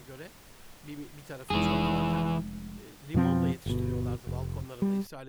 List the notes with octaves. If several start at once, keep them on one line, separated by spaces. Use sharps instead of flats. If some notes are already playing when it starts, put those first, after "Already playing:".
F1 E3 G#3 G#4
F2 B2 F3 C4
G1 B2
F1
G3